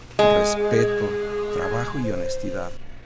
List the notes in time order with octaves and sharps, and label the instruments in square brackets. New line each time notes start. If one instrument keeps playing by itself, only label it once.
[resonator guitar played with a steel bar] G#3 [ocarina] G#4
[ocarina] C5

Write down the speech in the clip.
respeto, trabajo y honestidad.